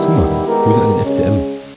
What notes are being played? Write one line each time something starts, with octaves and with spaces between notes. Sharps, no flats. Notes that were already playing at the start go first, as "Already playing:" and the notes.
Already playing: D#3 G3 B3 E4 G4
G#3 B3 G4 A#4
C#3 G#3 C#4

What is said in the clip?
zumachen. Grüße an den FCM.